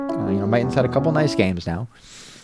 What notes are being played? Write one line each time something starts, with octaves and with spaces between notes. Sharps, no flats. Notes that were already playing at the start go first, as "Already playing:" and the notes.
Already playing: C#4
E4
G3
G3
E2
B2
C#4
E4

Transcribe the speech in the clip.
Uh, you know, Mighten's had a couple nice games now.